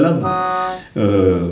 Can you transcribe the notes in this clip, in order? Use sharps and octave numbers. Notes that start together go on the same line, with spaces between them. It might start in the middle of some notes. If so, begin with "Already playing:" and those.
F#3 D#6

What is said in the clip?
l'Inde. Euh,